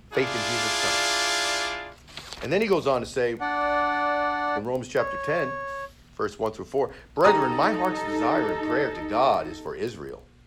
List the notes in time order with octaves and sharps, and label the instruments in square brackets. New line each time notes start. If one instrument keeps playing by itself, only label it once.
[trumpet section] D4 E4 F4 G#4 D5 F5
[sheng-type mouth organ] D4 D5 F#5
C#5
[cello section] D#4 A4 [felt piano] G4 A#5 D#6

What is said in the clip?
Faith in Jesus Christ. And then he goes on to say in Romans chapter 10, verse 1 through 4. Brethren, my heart's desire and prayer to God is for Israel,